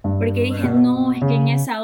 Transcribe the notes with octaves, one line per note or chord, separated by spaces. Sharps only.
G2
B2
C#3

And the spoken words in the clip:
porque dije, no, es que en esa